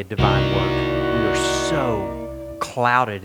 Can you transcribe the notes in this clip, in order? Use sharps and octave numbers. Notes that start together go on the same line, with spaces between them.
C2 A#3 D#4 E4 F#4 D5